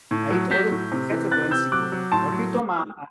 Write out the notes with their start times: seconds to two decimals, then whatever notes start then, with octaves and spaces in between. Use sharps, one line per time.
0.11 A2
0.30 F#3
0.51 F#3 G6 B6
0.71 A2
0.92 C3
1.11 E3
1.31 C3 F#6 A6
1.42 F#6
1.51 C3 E6 G6
1.72 F#3 D6 F#6
1.92 F#3
2.12 A2 A5 C6
2.32 F#3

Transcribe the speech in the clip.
היית עוד כן. יותר מלחצת ואין סיכוי אבל פתאום נכון.